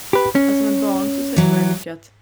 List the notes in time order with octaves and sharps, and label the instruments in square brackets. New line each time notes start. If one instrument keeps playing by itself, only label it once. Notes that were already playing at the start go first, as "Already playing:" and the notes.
[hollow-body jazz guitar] G4 B4
C#4
[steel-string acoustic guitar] E3 F#3